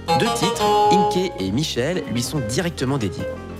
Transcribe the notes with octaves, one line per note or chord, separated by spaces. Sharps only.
E3
A#3
A#3
G#3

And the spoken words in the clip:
Deux titres, Inke et Michel, lui sont directement dédiés.